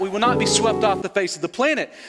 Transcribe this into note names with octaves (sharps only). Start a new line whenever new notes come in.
F2 D3 G3 B4
A4
G#4
F#4